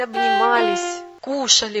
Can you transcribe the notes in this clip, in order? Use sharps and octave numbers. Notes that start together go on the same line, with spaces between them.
G4
F4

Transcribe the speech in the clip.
обнимались, кушали